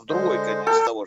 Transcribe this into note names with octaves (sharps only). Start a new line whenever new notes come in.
D3 G#3 C5
A4 G5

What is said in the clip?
в другой конец того